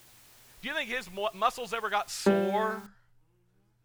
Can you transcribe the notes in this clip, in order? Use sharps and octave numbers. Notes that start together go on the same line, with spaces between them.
G3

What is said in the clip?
Do you think his mu- muscles ever got sore?